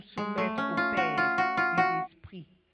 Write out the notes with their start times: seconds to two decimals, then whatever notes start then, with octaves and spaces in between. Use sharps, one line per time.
0.17 G#3
0.38 A3
0.58 C#4
0.77 F4
0.97 F#4
1.18 F4
1.38 F#4
1.57 F4
1.78 F#4